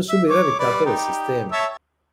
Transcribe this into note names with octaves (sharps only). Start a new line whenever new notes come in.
E5
C#5 D6
G3 B4 D5
D#4 G4
C#5 E5 A5